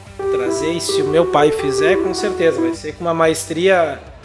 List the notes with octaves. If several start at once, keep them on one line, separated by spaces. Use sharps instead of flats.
G4
E4
G4
F#4
F#4
A4
G4
G4
F#4
E4
F#4
F#4
E4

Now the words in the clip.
trazer, e se o meu pai fizer, com certeza vai ser com uma maestria